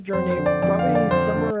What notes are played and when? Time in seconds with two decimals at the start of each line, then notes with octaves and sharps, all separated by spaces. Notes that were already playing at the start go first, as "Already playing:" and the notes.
0.13 F2 C5
0.30 C5
0.37 D3
0.46 D5
0.62 F2 D5
0.79 F5
0.86 D3
0.95 D5
1.11 F2 C5
1.35 D3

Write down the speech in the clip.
journey, probably somewhere